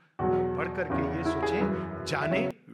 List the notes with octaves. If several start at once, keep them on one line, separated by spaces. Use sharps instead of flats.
E2 B2 F#3 F#4
E2 C#3 E3
E4
G#4
F#2 E3 B4
E5
C#3 F#3 C#5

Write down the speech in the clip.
बढ़ करके ये सोचें, जाने,